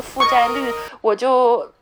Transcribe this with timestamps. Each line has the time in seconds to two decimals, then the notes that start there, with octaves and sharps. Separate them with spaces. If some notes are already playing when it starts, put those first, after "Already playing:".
0.20 A#4 D#5 C#6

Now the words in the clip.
负债率，我就。